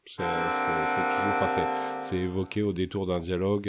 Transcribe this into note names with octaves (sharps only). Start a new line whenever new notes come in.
D3 G3 A#3 C4